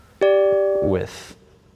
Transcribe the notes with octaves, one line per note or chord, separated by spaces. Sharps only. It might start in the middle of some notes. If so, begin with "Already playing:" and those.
G4 D5